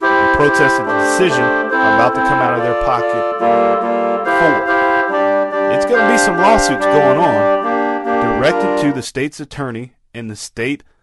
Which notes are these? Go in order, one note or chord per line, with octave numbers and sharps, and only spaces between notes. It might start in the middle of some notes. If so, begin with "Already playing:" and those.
E4 G4 C5
E4 G4 C5
A3 D4 G4 C5
A3 D4 G4 C5
C4 E4 A4 C5
C4 E4 A4 C5
F4 A4 D5
F4 A4 D5
G3 A#3 F4 A4
G3 A#3 F4 A4
E4 G4 C5 F5
E4 G4 C5 F5
G3 D4 G4 D5
G3 D4 G4 D5
D4 G4 C5 F5
D4 G4 C5 F5
G3 D4 G4 D5
G3 D4 G4 D5
A#3 D4 G4
A#3 D4 G4
G3 D4 F4 A#4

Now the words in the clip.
and protested the decision are about to come out of their pocket for? It's going to be some lawsuits going on directed to the state's attorney in the state